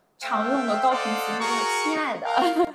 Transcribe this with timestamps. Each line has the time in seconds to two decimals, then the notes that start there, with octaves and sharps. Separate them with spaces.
0.23 A3 C5 E5 F5 G5
0.90 A4 C5 D5 D#5 F5 F#5
1.40 F#4 G#4 A#4 A#5 C#6
2.24 A#4 F5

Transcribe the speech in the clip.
常用的高频词汇就是“亲爱的